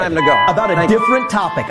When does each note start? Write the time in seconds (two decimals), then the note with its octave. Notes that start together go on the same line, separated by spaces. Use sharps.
0.19 G#3 D4 F4 G#5 B5
0.58 A5 C6
0.97 A3 E4 B5 D6
1.36 A5 C6